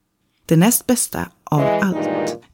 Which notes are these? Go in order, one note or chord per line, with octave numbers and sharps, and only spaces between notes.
E3 G#3
G2 A#2 D#3 E3 G#3 D#4